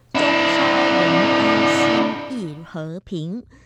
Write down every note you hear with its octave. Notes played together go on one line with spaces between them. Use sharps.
D4 E4